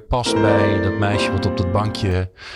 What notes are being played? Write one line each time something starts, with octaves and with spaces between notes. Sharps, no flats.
E2 C3 E3 A3 C4 A#4
C5
D5
D5
A#2 G3 C4 C5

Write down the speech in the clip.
past bij dat meisje wat op dat bankje